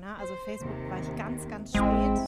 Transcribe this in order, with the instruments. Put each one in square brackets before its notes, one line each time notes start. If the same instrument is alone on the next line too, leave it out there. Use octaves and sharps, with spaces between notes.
[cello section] C5
D#2 C3 D#3
[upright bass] A1 [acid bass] G#3 [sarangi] C4 [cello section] E4